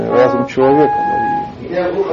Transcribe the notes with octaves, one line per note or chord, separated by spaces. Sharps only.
C#4
G#5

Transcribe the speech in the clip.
разум человека. да, и,